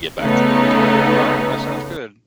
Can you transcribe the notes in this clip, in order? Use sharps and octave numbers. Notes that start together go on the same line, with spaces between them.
C#3 A3 B3 D#4